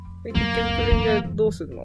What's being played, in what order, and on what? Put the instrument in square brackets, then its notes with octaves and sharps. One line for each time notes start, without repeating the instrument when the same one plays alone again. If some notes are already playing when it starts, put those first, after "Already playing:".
[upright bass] C#2 F#2 [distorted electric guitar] A#3
[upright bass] F#2 E3